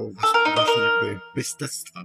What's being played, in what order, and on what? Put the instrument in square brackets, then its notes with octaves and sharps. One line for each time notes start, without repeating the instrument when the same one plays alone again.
[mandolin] A4
A#4
D#4
D#5
A#4